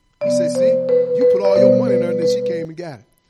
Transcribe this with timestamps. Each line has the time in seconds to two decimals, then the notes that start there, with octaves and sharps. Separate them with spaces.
0.21 C3 F3 B3 D5
0.55 C5
0.89 B4
1.21 B4
1.45 D5
1.56 B2 G3 B3 C5
1.88 B4
2.22 B4